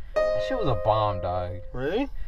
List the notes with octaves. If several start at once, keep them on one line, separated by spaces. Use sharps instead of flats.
C5 D#5